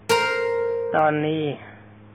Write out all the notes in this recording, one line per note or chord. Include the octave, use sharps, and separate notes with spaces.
A#4 C5 A#5